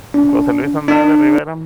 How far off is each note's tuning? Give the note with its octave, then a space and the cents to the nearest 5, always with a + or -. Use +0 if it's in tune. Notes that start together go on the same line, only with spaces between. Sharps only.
D4 -30
D4 +35